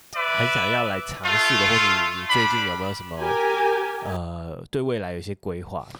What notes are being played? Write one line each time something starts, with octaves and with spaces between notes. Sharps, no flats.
B4 D5 E5
A3 F4
G3 D4 B5
G4 A#4 G#5